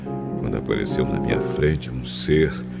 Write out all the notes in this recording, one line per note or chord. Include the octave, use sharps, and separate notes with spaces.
C#3 F4 G#4
F3 G#3
C3
D#3 F#3
C#3
F3 G#3
C3 F#4 A#4